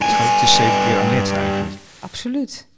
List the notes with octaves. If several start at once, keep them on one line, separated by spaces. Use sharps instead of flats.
G2 G#5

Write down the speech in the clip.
Het, gaat- het is zeven keer Annette eigenlijk. Absoluut.